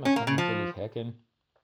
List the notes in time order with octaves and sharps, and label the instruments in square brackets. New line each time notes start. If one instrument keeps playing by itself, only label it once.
[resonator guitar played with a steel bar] C#4
A#3
C#3
F3